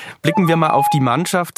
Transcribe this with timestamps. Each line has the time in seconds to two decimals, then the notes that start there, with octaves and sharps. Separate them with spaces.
0.24 D5
0.32 A5
0.41 D6
0.49 G#5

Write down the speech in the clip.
Blicken wir mal auf die Mannschaft.